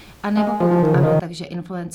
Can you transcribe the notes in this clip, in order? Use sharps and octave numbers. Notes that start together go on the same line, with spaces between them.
G#3
F3
F3
D#3
C#3
D#3